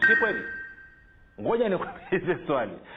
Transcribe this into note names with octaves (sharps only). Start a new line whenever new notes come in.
G6 A#6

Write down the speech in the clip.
Si kweli? Ngoja nikuulize swali.